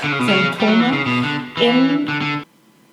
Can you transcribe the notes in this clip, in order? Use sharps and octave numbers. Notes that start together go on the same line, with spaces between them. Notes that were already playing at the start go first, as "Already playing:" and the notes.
D3
C#3
B2
C#3
G3
F#3
E3
C#3
B2
D3
E3
D3
D3